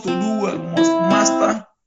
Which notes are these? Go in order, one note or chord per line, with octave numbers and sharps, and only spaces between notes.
C4
E4
C4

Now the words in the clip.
to do well must master